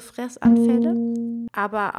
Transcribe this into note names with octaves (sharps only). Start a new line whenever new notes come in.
A#3